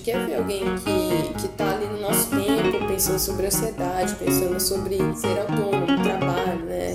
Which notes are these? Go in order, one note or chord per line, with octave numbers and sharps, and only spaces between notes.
F#3 A#3
F#2
F#3 A#3
G#2 D#4
D#3 A#3
G#2
D#3 A#3
G#2
D#3 F#3 A#3
G#2 C#4
C#4
D#3 F#3 A#3
F#4
A#4
G#2 G#4
D#3 F#3
G#2
D#3 F#3
C#3
G#3
C#3 F#4
G#3
G#2
D#3 A#3
G#2 A#4
D#3 A#3
C#3 G#4
C#4
F#3 A#3
G#4
C#3 C#5
A#4
F#3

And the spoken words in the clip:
quer ver alguém que, que tá ali no nosso tempo, pensando sobre ansiedade, pensando sobre ser autônomo, trabalho, né?